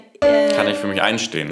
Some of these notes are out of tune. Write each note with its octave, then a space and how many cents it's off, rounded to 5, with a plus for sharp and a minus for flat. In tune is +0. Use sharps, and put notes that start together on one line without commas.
D4 -25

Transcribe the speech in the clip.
äh, kann ich für mich einstehen.